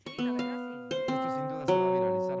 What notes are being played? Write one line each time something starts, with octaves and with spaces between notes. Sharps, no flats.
C#6
B3
F5
C5
C4
F#3